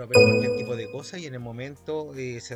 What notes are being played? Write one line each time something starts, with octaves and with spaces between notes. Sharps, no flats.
A2 B3 D#7